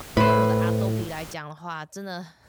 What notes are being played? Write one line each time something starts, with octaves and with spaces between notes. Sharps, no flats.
A2 B4 C5